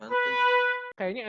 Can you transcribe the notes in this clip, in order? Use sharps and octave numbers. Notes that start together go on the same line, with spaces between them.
B4